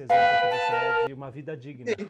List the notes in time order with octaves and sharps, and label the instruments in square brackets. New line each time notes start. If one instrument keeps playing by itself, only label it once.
[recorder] B4 [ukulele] F5 G5
[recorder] A5
A#4